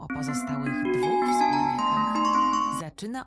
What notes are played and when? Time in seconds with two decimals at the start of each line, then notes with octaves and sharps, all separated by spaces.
0.10 C4
0.29 B3
0.47 B3
0.66 D4
0.85 F#4
1.03 F#4 G#5
1.22 B3
1.28 G#5
1.41 D4 A5
1.53 A#5
1.59 B3
1.78 A3 C6
1.97 A3
2.15 D#4 C6
2.25 C#6
2.33 C4 C6
2.53 A3 C#6